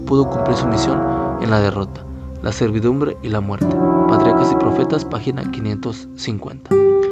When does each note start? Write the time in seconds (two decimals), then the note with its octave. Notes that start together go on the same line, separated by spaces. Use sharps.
0.17 E2 C#3 F#3 A#3 E4
3.62 D#3 F#3 C#4 E4